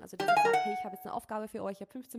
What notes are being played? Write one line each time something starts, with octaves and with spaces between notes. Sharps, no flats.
G4
F5
G#5
A#4
F#5